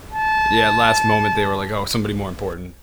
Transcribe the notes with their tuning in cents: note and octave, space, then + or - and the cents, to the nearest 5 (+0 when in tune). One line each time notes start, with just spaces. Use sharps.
A5 -25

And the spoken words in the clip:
Yeah, last moment they were like, oh, somebody more important.